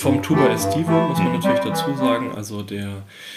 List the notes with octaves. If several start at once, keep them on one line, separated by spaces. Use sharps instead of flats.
G2
E3 A3 E4 G4
G2
E3 A3 E4 G4
E3
G3 C4
E3
G3 C4